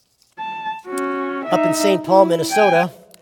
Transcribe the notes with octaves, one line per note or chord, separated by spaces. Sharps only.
A5
C#4 F#4
D#4 E5
E4
G5 G#5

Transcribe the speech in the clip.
Up in St. Paul, Minnesota,